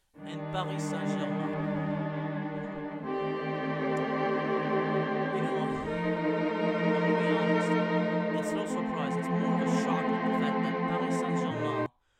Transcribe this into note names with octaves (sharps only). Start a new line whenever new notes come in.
D#3 G3 D4
D#3 A3 C4 G4 D5
F3 A3 D#4 A#4
F3 A3 C4
A#2 A3 D#4 G4 C5